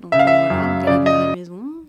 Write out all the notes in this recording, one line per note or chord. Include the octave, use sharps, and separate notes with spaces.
C#3 E5
F5
E5
F#2
C#3 D5
D#5